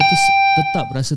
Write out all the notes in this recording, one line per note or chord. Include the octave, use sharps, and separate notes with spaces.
G5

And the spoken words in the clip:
kata tetap rasa